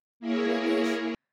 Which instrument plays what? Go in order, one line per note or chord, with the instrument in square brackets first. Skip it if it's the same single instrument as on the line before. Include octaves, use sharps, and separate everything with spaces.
[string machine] A#3 E4 G#4 A#4 C#5